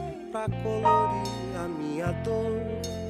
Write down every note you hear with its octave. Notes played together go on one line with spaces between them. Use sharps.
D#5 A#5 D#6